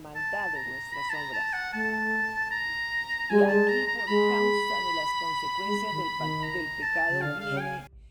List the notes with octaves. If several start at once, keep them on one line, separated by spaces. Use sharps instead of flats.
A5
A#5
B5
A5
A#5
A5
F#5
A3 A5
A#5
G#3 G#5
G3
G#3 A5
A#5
A#5
A#5
G#3 B5
G#3
D#3
D#3
A#5
A5
C#3
D3 F5
F5
C#3
G5
G#5